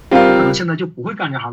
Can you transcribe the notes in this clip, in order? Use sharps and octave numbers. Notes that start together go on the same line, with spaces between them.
G3 C4 F4 A#4 F5